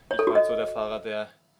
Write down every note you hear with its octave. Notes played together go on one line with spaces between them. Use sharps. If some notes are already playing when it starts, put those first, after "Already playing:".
C#5
A4
F#4
D#5